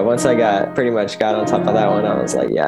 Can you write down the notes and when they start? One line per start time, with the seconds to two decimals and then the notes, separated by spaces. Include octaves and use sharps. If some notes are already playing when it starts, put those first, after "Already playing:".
Already playing: F2 C3 F3 G#3
0.17 D#4
1.29 F4
1.41 F2 C#3 F#3 D#4
1.61 F4
1.67 F#4
1.90 D#4
2.08 C#4
2.24 D#4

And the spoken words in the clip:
once I got pretty much got on top of that one, I was like, yeah,